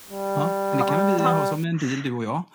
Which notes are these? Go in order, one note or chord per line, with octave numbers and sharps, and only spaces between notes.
G3
G3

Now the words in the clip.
Ja, men det kan väl vi ja. ha som en deal du och jag?